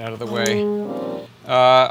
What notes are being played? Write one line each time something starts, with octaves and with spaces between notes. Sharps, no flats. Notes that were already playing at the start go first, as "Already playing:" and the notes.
G#3
D#3 F3 G3 A#3 C4 C#4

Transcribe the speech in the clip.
out of the way. Uh,